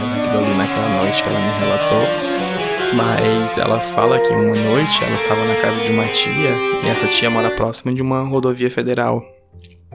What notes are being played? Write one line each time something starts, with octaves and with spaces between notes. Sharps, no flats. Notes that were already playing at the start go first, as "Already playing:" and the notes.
Already playing: B2
D4 D5
C#3 C#4 C#5
D3
C#3
D3 D#4 D#5
D3
D3 D4 D5
D#3
F3
F3 C#4 C#5
F#3 B4
G4
E3 G#4
F3 F#4
G4
A#4
A4
A#4
G3
G#3
A3
A#3 A4
A#3
B3 A#4
C4 G#4
G4
D#4
D4 F#4
F4
F#4